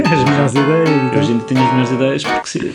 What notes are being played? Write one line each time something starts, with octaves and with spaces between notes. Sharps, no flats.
G#4 A5
D3 F3 F#3 A3 B3 C4
D#3 A3 F4 B4
C#4 G4 A4
E3 G3 C#4 D#4 A#4
G#3 A#3 B3 C#4 D#4 F#4